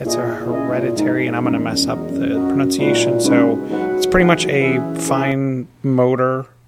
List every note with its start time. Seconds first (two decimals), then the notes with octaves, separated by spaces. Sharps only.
0.05 A#2 E4 G#4 D#5
0.17 A#2
0.39 A#2
0.50 C#3 E4 G#4 D#5
0.68 G#2
0.73 A#2
0.95 G#2 G#3 D#4 A#4
1.41 F#2 G#3 D#4 A#4
1.57 E2
1.72 F#2
1.87 E2 F#4 A#4 D#5
2.10 F#2
2.33 F#4 A#4 D#5
2.78 A#2 G#3 D#4 F#4 B4
3.24 C#3 G#3 D#4 F#4 B4
3.69 F#3 A#3 D#4 G#4 B4 F#5
4.15 F#3 A#3 D#4 G#4 B4 F#5
4.31 E3
4.45 F#3
4.60 E3 C#4 G#4 B4 E5
5.07 C#4 G#4 B4 E5